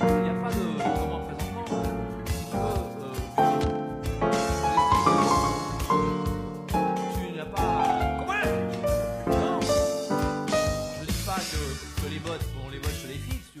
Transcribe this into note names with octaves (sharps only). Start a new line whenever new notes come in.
A#2 F#3 A#3 F5
F5
D#3 G3 A#3 C#4 F#5
A#2 F#3 A3 C#4
A#2 G3 C4
D3 F3 A3 C4 G5
C#3 F3 A3 C#4
G#5
B5
C6
D3 F3 G#3 C#4 D6
C#6
C6
C#6
D3 F#3 A#3 C6
D#3 F#3 A3 C4 G#5
C3 F3 A3 G#5
G#5
G5
F#5
F5
A#2 F#3 A#3 D#5
D5
C#3 F3 A3 C4
D5
D3 G3 B3
D#5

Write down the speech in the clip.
Il n'y a pas de... Comment présentement? Si tu veux, euh, vieux, j'estime que bon, tu n'as pas... Comment Non Je dis pas que, que les bottes, bon, les bottes, je les fixe, tu